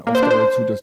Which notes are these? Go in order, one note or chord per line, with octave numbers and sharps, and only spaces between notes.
A#3
C5
D4
C5